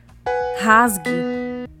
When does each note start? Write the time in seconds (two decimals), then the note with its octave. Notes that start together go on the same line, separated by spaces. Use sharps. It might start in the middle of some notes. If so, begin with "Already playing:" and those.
0.26 B4 F#5 G#5
1.06 B3 B6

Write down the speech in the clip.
Rasgue.